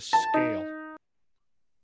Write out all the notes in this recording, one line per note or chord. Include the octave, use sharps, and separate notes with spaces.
A5
D#4